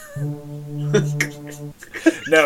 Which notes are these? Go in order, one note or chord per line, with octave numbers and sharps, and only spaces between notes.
C#3
D3
D3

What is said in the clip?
No